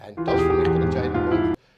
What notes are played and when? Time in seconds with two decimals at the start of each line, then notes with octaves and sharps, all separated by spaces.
0.17 E3 F4
0.28 G4
0.34 E2 G#4
0.50 E3 G4
0.66 E2
0.82 G#2
0.98 G#2
1.14 G#2 F4
1.31 F3 E4